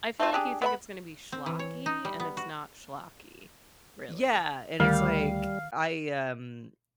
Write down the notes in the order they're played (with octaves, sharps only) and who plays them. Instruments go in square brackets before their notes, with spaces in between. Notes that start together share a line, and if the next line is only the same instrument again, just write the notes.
[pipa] A3 C4 F4
D4 G4 G#4
B3 D#5 B5
[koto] C4
E3
C#5
D#4
G3
B3
F#4
[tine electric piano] D2 [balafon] D#3 [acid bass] G3 [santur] F5